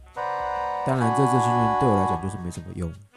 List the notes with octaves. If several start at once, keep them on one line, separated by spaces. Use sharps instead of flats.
B4 C5 D5 F#5 A#5
D4 F#4 G#5 B5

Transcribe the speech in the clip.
当然这这些券对我来讲就是没什么用，